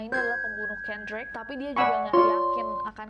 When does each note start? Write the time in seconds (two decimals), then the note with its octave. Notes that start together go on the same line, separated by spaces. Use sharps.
0.12 C5 G6 G#6
1.76 D5 F#5 G#5 B5 C#6 E6
2.13 F4 C#5 D5 C6